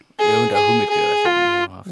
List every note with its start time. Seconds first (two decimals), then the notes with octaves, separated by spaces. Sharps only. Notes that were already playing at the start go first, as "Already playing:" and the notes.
0.19 G#4
0.54 G#4
0.90 G#4
1.25 F4